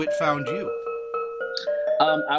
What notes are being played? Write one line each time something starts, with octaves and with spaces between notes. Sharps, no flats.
D5
C5
A#4
A#4
A#4
A#4
C5
D5
D#5
C5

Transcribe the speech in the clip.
it found you. Um, I